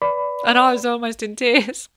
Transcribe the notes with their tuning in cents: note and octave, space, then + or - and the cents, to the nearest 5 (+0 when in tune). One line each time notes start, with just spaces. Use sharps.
B4 +0 D5 -15 B5 +15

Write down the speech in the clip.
And I was almost in tears.